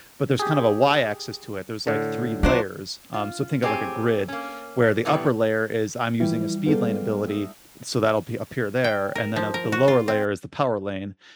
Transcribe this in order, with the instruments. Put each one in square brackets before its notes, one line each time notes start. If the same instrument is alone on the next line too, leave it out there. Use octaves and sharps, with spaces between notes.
[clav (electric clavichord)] G4 G#4
A2 D3
[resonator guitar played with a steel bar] F#3 D4 C5 [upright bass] F4
[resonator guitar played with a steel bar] F4
A2 C4 G4 G#4 G#5
A#3 C#4
A2 C3 E3 G3 B3
[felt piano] E3 F3 [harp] G3
[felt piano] B3 G#4 A4 [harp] F4 C5 D5
[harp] A3 D#4
[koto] G5
A#4
F3
A#4
F#4
F4
C4